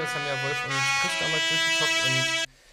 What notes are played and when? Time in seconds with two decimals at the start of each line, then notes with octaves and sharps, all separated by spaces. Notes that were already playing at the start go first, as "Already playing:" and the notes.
Already playing: B3
0.70 C#4
1.08 E4